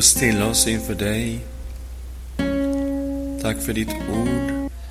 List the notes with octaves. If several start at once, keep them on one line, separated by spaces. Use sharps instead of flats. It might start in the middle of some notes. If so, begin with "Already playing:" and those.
C4
C#4
D#4
C#4
C4
C#4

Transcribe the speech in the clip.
stilla oss inför dig. Tack för ditt ord